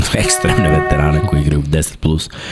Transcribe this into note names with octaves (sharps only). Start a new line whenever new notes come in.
F#4 D#5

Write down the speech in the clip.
ekstremne veterane koji igraju 10 plus,